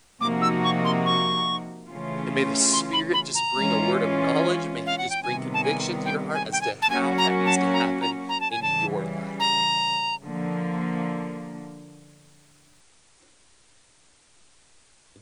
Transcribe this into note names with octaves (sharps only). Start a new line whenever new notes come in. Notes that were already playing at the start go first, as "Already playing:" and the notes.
C3 F3 A#3 D#4 F#4 D6
E6
C#6
C6
C#6
C#3 E3 A3 C#4 F4
C6
B5
B5
A#5
E3 G#3 C#4 F4
F5
F#5
G5
C3 D#3 G3 B3 G#5
A5
G#5
G5
G#5
G5
G#5
A5
F#3 A#3 C#4 F#4 G#5
A#5
A5
A#5
A#5
A#5
A5
G#5
C#3 E3 G3
A5
A#5
D3 F3 A#3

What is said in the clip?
And may the Spirit just bring a word of knowledge. May He just bring conviction to your heart as to how that needs to happen in your life. It